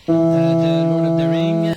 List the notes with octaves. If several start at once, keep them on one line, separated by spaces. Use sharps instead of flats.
E3